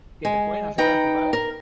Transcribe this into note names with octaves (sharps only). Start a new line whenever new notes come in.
G#3
D#4 B4 G5 A#5
A#4